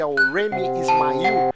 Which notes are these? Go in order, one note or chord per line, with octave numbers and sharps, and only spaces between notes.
F#6
C3 F#5
A5
F#5